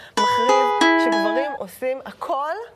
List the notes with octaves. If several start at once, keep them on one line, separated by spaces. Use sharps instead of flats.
B4
G#4
E4
G#5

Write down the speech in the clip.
מכריז שגברים עושים הכל,